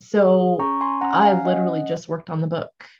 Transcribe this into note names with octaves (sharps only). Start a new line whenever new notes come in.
G#4
C#4 A#5 C#6
G#5 C6
C#4 F#5 A#5
F5 G#5
C#4 D#5 F#5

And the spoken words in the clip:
So I literally just worked on the book